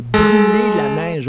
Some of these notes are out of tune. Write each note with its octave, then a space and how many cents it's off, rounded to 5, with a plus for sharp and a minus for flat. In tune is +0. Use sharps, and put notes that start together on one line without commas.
G#3 +20 A4 +0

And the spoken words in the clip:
brûler de la neige.